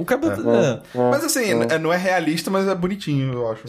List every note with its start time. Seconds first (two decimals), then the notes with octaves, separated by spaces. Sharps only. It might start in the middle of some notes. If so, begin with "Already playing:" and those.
0.44 A#2
0.96 B2
1.49 A#2